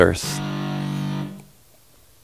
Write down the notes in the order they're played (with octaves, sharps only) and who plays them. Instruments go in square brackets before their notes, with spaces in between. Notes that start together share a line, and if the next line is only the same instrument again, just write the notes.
[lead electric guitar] D3 G3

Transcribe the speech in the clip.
earth.